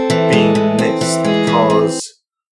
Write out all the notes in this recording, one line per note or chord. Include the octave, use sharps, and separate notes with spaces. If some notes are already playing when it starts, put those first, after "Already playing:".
Already playing: C4 A4
E3
G#3
E3
C4
E3
G#3 G#4
E3
C4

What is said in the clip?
being missed because